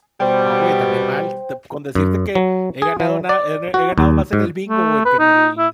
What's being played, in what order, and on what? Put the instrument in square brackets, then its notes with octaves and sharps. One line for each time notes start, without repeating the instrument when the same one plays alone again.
[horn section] B2 G3 [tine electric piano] C5 G5
[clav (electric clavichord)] F#2
F#3
G#4
E3
D5
F#4
D#2
G#2
[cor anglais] A3
B4
D#4
E4